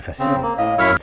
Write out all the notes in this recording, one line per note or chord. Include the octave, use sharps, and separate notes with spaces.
C#3 C4
A#3
A2 D#5 F5
F#2 E4 C#5 E6 F6 B6